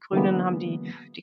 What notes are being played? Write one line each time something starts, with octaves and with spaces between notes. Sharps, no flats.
D3 E3 F#3 G#3 A#3 B3